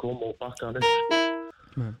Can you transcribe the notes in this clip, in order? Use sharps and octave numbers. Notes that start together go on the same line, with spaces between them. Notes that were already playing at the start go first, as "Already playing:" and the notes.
A#4
E4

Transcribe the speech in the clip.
kom og bakka hann upp, sko, Nei.